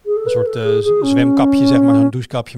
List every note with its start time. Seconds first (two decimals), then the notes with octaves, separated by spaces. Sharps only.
0.06 G#4
0.16 A4
0.26 B4
0.46 A4
0.64 G#4
0.84 G#4
1.02 C#4